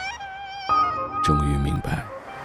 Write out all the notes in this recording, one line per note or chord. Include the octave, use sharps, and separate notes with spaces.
D#6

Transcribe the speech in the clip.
终于明白